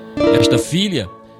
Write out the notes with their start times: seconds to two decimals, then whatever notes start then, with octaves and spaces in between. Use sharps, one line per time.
0.17 D4
0.20 D5
0.24 E4
0.27 A#4